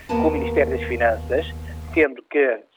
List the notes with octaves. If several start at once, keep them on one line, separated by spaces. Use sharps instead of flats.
D#2 A#3 B3 A#4 B4 A5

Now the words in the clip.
com o Ministério das Finanças, sendo que,